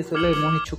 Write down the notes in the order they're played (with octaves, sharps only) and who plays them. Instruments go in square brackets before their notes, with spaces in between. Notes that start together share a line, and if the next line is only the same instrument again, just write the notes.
[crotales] D6 F6 G#6 C#7 F#7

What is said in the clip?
eso lo hemos hecho